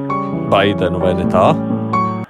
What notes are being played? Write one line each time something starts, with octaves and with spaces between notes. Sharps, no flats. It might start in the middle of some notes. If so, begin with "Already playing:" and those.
Already playing: C#3
G3 C#6
E3
C#4
E3
G3
A2
C#4
A2
F#3 C#6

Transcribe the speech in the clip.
Baidenu, vai ne tā?